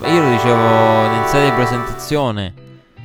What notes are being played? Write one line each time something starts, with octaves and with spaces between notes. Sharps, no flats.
A3 E4 F#4 G4 D5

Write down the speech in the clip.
Io lo dicevo in sede di presentazione,